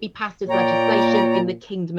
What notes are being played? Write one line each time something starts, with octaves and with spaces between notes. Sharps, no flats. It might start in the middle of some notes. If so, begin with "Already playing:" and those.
A#2 A#3 C#5 D5 G5 A#5